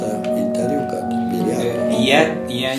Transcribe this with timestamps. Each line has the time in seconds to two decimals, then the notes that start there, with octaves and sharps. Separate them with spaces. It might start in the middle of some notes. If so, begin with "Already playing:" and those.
Already playing: A#2 F#3 D#5 F#5
0.24 A#2 D#5
0.51 D#5
0.62 F#3 F#5
1.01 A#2 F#5
1.40 F#3
1.70 D5
1.78 A#2 D#5
2.17 F#3 C5